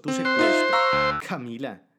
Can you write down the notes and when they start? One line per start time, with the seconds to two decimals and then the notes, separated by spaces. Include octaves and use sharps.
0.08 C4
0.25 C5 F#6
0.39 D#4 F4 E5
0.73 F5 A#5 C#6 E6
0.93 D2